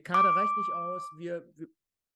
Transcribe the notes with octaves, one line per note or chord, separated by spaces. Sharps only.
D6